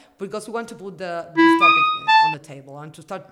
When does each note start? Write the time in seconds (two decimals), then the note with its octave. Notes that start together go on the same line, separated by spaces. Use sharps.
1.38 E4
1.61 D#6
2.08 A5